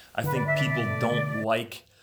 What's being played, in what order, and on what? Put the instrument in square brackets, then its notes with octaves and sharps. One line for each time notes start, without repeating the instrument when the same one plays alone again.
[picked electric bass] D3 [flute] B4
[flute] D5
[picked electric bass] D4 [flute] E5
[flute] D5
[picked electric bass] B2
A3
D3